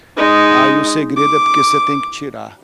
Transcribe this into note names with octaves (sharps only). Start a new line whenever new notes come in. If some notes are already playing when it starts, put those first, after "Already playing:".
G#3 D#4
D6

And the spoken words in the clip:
Aí o segredo é porque você tem que tirar.